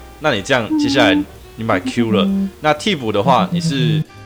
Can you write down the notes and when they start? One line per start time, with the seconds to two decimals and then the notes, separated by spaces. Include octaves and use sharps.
0.69 D#4
0.77 D4
0.86 C#4
0.95 D4
1.72 C#4
1.84 C4
1.97 B3
2.09 G3
3.24 F3
3.37 F#3
3.51 F3
3.62 E3
3.76 D#3